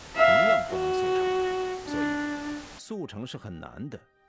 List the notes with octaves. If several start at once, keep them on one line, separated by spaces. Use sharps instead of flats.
E5 F5
F#4
D4